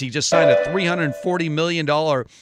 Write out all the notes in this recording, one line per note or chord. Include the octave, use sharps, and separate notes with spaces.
B4 D5 E5